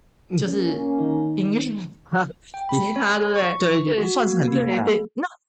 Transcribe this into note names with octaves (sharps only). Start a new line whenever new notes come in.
A#3 C#4
D#3 D#4
G5
B5
C#5
C#6
F#4
A#3
A#3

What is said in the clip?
嗯，就是音乐、吉他，对不对？对，也不算是很厉害。对，对，那